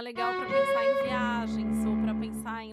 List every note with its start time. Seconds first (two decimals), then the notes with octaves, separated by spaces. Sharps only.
0.17 F#4
0.49 C#5
1.05 D2